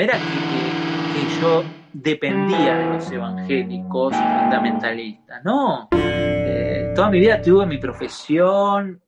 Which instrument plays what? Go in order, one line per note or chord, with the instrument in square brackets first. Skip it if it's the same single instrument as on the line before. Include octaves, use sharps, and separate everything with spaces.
[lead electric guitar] D3 E3
[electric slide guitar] G3 G4
E2 E4 B4 C5 G#5
F#2
G#2 A#3 D#4 D#5 G5 G#5
[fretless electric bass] D1 F2 D4 [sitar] D3 [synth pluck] F4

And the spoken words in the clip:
era que, que, que yo dependía de los evangélicos fundamentalistas, no. Eh, toda mi vida tuve mi profesión